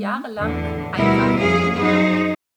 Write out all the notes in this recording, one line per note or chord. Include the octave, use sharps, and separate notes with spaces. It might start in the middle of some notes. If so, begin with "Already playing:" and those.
E2 A2 D3
D2 B2 G3 B3 E4 A#4
F2 C#4 G#4 F5
F#2 D#4 G#4 C5